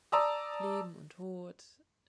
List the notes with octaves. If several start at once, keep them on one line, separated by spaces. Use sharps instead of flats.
D5 A5 A#5 D#6 E6